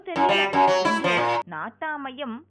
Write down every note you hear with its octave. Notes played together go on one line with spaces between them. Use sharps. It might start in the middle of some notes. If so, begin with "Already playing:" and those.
F#2
G3
F#2
F#3
E4
F3
A#2